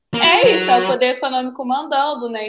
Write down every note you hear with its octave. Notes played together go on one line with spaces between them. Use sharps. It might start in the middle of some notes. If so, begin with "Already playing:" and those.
A#3
F#4
F4
F#3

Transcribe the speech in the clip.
É isso, é o poder econômico mandando, né?